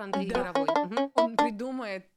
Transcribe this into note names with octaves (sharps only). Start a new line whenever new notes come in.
C#4
B3
C#4
E4
D4
C#4
E4
D4